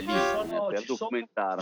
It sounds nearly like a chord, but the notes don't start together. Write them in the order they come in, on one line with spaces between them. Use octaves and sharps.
F4 C#5 G4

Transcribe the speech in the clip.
lì sono, eh, per documentarmi.